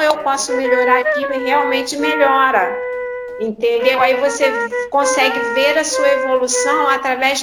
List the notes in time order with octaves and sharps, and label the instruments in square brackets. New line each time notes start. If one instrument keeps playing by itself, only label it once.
[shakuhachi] B4
B4
D#5
D5
C#5
C5
B4
A#4
A#4
B4
B4
C5
B4
A#4
A#4
A4
A#4
B4
C5
A4
A#4
C5
B4